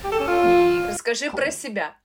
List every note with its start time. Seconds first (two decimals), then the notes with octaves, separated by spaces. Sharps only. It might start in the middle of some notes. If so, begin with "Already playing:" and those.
0.04 G4
0.12 A4
0.20 C#4
0.28 F4